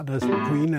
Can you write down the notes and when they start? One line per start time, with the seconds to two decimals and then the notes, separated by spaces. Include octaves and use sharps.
0.22 B2
0.27 G3
0.32 A2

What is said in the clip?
at der på en eller